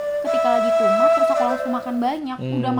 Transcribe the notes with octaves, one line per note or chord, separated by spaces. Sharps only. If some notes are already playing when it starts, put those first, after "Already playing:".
Already playing: D5
E5
D5
C5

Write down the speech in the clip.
ketika lagi kumat terus aku langsung makan banyak, udah Hmm.